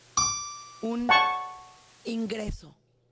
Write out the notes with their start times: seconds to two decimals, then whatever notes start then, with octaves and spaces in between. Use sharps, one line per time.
0.17 D6
1.09 F#5 A5 C#6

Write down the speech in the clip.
un ingreso